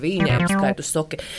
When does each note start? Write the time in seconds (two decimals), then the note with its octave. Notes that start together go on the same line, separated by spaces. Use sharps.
0.20 G3
0.30 B2
0.39 F3
0.49 G3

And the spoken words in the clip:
vīņēmas, kā tu saki,